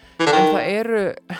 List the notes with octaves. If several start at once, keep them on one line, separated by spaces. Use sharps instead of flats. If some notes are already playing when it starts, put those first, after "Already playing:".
E3
D3
D#3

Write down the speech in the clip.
En það eru